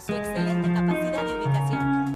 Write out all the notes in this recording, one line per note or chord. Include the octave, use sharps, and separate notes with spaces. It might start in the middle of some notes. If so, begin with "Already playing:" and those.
G#3
F3
F3
D#4
A#4
C#3
C#4